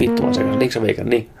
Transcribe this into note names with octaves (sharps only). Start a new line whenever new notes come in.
A#3
B3
C4